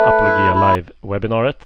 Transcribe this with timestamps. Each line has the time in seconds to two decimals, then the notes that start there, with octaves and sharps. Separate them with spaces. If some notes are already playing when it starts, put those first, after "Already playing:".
Already playing: A3 B4
0.24 E4
0.55 E4